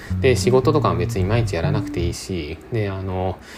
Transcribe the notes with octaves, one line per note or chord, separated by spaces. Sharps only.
F#2
G3
A#2
G1
D3
D4
D#1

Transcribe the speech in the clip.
で仕事とかも別に毎日やらなくていいしであの、